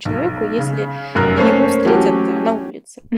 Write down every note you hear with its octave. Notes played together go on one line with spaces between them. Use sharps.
B1
C#3
F1 F#2 A#4 F#6
A3 A#3 C#4 A4 C5 C#5
E3 F#3 A3 C#4 G4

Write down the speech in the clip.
человеку, если его встретят на улице.